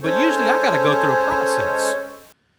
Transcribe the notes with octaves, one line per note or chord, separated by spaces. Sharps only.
G#3 C#4 A4 C5 C#5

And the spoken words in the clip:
But usually I got to go through a process.